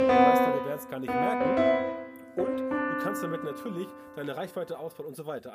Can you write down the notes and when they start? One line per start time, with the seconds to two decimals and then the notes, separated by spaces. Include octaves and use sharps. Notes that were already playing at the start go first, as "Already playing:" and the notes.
Already playing: C4
0.09 B3
1.08 B3
1.40 C4
1.57 E4
2.38 C4
2.71 D4